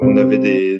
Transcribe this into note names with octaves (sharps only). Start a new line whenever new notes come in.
C3 C4